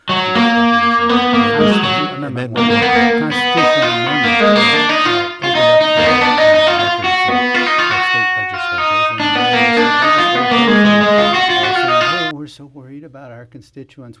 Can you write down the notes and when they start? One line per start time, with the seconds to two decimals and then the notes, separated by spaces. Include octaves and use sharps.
0.09 F#3
0.35 A#3
1.09 B3
1.34 A#3
1.59 G#3
1.71 F#3
1.84 F#3
2.57 A#3
2.70 A#3
2.82 B3
2.95 A#3
3.32 B3
3.57 D#4
3.82 F4
4.06 B3
4.24 A#3
4.40 G#3
4.56 A#3
4.73 D4
4.89 D#4
5.05 F4
5.44 F4
5.55 D#4
5.81 D#4
5.97 A#3
6.05 B3
6.21 D4
6.38 D#4
6.54 D#4
6.67 F4
6.79 F4
7.04 F#4
7.28 B3
7.54 F4
7.66 D#4
7.78 F4
7.91 F#4
8.54 F4
8.78 D#4
9.20 D4
9.35 B3
9.53 A#3
9.77 D4
10.02 D#4
10.18 F4
10.35 B3
10.51 A#3
10.68 G#3
10.85 G#3
11.01 G#3
11.18 F4
11.34 F#4
11.50 F4
11.63 F#4
11.75 F4
11.88 D#4
12.01 F4